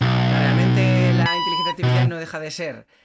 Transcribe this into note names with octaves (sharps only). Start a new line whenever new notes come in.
B1
B5
B2